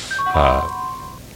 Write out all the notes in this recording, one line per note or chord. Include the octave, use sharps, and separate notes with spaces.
G6
C#6
F#5
B5
C6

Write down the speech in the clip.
は